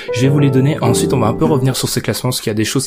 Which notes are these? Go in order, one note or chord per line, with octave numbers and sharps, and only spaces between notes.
B4
A2 E3 G3 A#4
A4
F2 D3 G3 G4
B2 G3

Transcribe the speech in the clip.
Je vais vous les donner. Ensuite, on va un peu revenir sur ces classements, parce qu'il y a des choses